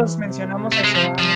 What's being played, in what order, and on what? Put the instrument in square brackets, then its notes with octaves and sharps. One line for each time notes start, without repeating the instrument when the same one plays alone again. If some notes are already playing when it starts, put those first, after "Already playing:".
Already playing: [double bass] E3
C3
[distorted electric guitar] A3
G#3
F3
F3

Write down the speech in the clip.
teléfono. mencionamos eso, ah, no